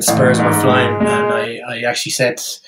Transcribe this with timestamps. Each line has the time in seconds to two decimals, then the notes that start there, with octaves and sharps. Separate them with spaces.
0.08 A1
0.39 G#2
0.69 G#3
1.00 G#3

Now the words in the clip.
Spurs were flying, and I, I actually said